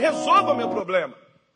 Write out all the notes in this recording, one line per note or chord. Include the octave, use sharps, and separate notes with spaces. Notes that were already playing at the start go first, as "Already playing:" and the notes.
Already playing: F#3 F5
B3 D#4
A#2
F#3 A#3 C#4